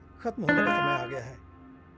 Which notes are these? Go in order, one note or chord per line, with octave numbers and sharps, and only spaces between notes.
D4
G#3
F4